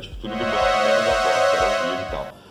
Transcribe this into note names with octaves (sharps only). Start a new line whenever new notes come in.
C5 C#5 D#5 E5 F#5